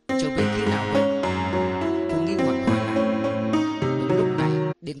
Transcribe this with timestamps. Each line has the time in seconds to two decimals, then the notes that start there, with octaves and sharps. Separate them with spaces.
0.09 C4
0.38 G#2
0.67 G#2
0.95 C#4
1.23 F#2
1.53 F#3
1.81 E4
2.09 E4
2.39 C4
2.67 A2
2.96 C#4
3.24 C#4
3.53 D#4
3.82 C3
4.10 F#3
4.38 D#3